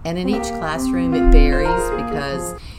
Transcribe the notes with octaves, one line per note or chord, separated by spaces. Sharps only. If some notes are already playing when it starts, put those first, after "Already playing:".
C4
A#3 G4
C4
F4
C5
A#4
G#4
A#3 G#4
G#4
F3